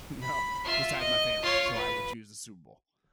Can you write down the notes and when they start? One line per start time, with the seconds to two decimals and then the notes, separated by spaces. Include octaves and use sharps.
0.22 B5
0.64 F4 E5
0.99 D#5
1.42 F4 C#5
1.75 B4